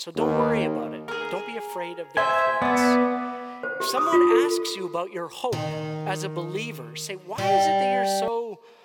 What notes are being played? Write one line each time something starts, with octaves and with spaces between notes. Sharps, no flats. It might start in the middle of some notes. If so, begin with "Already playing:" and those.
D#2
G#4 A#4
C5 E5 G#5
B3 D5 E5
C5
G4
D#6
F4
A4
D#3
G3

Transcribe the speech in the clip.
So don't worry about it. Don't be afraid of their threats. If someone asks you about your hope as a believer, say, Why is it that you're so